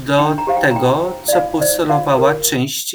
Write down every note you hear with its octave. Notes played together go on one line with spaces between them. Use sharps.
D4 G5
A#5
G4 C5 F5
G5
A#5
F4 G5
C5
D5
F4 F5
C5 D5
F4 F5
A#4